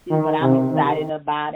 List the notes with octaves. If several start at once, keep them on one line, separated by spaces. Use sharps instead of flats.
D#3
C3
D#3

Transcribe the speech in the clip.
you, but I'm excited about